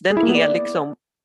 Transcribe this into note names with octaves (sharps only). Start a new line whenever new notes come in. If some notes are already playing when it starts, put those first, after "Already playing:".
G#4
E4
A#3
B3
D5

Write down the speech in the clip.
Den är liksom